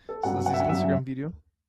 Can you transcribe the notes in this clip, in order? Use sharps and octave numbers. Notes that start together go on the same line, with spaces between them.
A4
G1 F#2 F#3 F#5
F#5
E5
F#5
G1 F#2 F#3 E5